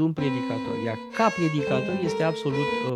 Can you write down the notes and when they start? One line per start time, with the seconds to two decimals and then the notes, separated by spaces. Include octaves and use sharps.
0.18 C4 B4
0.64 A#3
1.11 C#5
1.58 A3 C5
1.67 G3
1.73 G#3
1.89 G3
2.05 A3 A#4
2.51 A3 B4
2.67 A#3